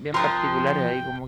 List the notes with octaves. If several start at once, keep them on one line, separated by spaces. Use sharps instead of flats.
C3 F3 A#4 G5 C6 D#6 F#6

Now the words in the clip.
bien particulares ahí, como